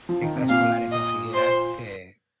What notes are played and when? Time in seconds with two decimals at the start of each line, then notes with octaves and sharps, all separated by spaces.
0.09 F3
0.22 D#3
0.36 C3
0.50 A#2 F5
0.92 D#5
1.34 C5